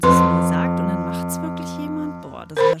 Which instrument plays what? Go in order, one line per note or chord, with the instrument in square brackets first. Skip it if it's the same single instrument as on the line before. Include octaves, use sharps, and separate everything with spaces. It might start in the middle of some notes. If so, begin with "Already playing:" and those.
[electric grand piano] F2 [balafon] B4 C6
[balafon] A#4 C5 B5